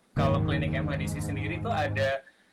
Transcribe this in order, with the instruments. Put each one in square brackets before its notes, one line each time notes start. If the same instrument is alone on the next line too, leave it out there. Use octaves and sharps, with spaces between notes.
[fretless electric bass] F#1 D#2 D#3 [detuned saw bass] G#2
[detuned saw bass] G#2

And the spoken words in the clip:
kalau klinik MHDC sendiri tuh ada